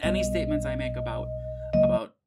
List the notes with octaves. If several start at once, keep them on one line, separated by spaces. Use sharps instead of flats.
B1 B2 G3 D#5
C#2 C#3 F#3 A#3 D#5